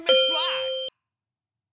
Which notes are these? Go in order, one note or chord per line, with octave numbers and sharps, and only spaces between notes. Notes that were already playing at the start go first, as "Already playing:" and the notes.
C5 G7